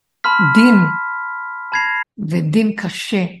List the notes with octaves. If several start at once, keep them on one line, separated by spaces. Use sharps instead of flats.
A5 B5 C6 F6 B6
A5 B5 G#6 A#6 C7 F7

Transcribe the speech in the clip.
דין, ודין קשה